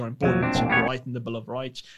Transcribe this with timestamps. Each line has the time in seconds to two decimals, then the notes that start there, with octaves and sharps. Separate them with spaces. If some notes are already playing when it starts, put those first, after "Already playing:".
0.23 E1 F3 F#3 A#3
0.43 C4 D4
0.54 E1 A1 A#3
0.70 G3 B3 C#5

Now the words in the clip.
are important. It's a right in the Bill of Rights.